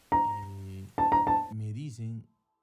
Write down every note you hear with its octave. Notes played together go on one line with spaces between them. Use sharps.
A#5
A5
A#5
A5